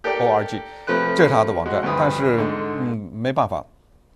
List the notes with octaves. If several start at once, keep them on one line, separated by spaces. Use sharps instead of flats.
G4 A4 A#4 D5 G5
C3 F3 A3 B4 F#6
G#3 F#4
D2 G2 F3 B4 D#6
G#2 D3 G#3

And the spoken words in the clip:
o r g，这是他的网站，但是嗯，没办法。